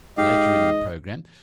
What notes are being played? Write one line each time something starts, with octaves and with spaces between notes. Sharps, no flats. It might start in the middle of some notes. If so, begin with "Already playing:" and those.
G#2 G4 D#5 F5